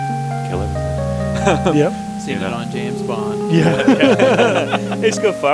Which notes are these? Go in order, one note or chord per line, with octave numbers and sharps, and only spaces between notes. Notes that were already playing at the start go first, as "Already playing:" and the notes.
Already playing: C#3 G5
A#3
A#3 F5
D#2
C#3 D#5
G3 C#5
G3 D#5
A#3 G5
F3
G#3
G#3
F3
C#3 F5
G#3 G#4
G#3 G4
G#3 G#4
G3 G#4
A#2 C5
A#3 C#5
D#5
A#2 F5
A#3
C#4
G3
C#4
A#3 D#5